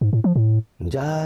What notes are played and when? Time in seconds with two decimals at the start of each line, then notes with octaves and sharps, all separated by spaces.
0.01 G#2
0.13 A2
0.24 F3
0.36 A2